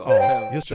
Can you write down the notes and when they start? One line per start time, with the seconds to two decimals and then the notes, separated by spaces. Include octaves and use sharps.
0.08 C5
0.13 C#5
0.18 G5